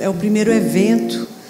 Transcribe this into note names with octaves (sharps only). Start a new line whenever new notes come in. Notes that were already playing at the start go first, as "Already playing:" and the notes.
F3
A#3 C#4 F4